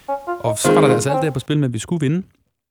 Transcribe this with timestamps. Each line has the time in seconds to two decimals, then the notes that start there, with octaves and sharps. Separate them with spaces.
0.08 C#4
0.27 F4
0.46 D#4
0.64 D#3 G#3 C4 F4
0.89 F4
1.09 C#4
1.14 C4